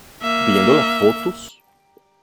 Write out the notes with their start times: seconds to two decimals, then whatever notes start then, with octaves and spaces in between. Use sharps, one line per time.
0.22 A#3 E5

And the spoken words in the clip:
Viendo las fotos,